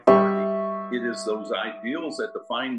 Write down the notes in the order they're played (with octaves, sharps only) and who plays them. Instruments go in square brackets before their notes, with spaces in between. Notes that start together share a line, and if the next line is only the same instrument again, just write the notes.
[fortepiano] G3 [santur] E5 C#6